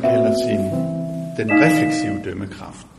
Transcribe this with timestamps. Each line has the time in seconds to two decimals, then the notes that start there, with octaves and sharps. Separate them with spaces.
0.04 B3 C4 F#4 E5
0.70 C#3 E3 C4
1.49 D#4 D5 D#5 F5 B6 E7